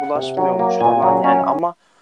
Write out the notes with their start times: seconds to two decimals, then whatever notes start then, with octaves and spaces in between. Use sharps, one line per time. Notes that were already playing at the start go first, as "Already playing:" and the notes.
Already playing: F#5
0.15 C3
0.37 F#3
0.59 A#3
0.81 A#2 G#5
1.02 F#3
1.24 C#4